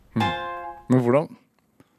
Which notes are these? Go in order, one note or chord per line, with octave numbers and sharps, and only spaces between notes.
F4 C5 G#5